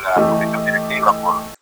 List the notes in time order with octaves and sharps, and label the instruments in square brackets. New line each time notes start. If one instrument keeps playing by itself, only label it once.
[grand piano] E3 A3 E4 G4 D#5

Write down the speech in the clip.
la comisión directiva por